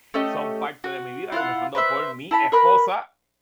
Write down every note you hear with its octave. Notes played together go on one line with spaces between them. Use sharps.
A3 C#4 G4 D#5
F#4
E4 F4 F5 F#5
B4 C5 E5
E4 A5 B5
A#4 B4 B5 F#6